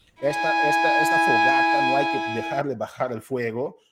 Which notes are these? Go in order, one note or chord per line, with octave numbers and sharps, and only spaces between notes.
E4 G#5